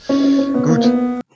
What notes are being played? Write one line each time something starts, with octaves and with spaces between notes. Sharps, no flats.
C#4
C#4
C#4
B3
A#3
B3